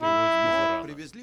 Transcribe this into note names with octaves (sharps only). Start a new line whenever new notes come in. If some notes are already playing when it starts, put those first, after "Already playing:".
E4